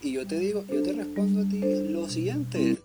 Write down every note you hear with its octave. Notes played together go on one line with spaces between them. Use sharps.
G3
D4 A4 C5
G3
D4 A4 C5
B2
G3 C4 E4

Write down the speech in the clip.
Y yo te digo, yo te respondo a ti lo siguiente.